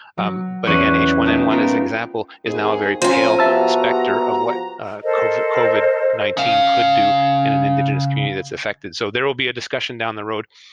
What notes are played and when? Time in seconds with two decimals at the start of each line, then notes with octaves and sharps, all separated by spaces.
0.18 F#3
0.67 E2 C#4 D5 C#6 F#6 D#7
1.26 A3 D#4 G4
1.50 A3 B3 F4 G4 A4 A#4
2.46 D#2 C4 G#4
3.02 F3 C4 C#4 C5 G#5 A#5
3.39 B3 F#4 G4 E5 A5 E6
5.03 A4 A#4 C5 D#5
6.37 C#3 F5